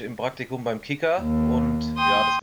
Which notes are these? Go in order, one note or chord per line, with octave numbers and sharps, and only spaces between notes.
D#2
G5 C6 D#6